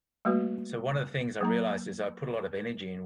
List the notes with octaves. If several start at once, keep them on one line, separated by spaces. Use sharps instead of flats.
G3 A3 A#3 F#4 B4
F#3 A#3 A#5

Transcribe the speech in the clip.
so one of the things I realized is I put a lot of energy in